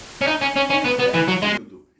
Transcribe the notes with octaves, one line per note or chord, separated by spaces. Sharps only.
C#4
D#4
C#4
C#4
C#4
B3
B3
E3
F#3
G#3